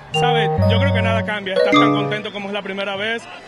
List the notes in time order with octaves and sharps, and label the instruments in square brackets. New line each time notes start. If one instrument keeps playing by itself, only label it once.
[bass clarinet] D#3 [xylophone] F7
[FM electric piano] G2 D#5 [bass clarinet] F#3
[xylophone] B4 D#5 [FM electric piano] C#5
[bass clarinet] C#3 [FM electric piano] D4 [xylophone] D6 D#6 C7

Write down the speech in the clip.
Sabes, yo creo que nada cambia. Estás tan contento como es la primera vez.